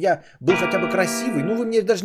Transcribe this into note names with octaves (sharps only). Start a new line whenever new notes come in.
A#3 E4 G4 A#4 B4